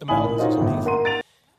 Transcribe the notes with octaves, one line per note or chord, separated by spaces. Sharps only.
A1 E4 G#5 B5 D#6 F#7
A#2
D#4 F4 F#4 C5 C#5 D#5
G1 A2
A#3 F#5 A#5 C6 D#7
A6 D7 F7